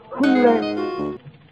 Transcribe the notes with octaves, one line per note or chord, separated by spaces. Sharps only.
G#2 D#4 F#5
G#4 C5
F4
D#5
F4 F#4
D2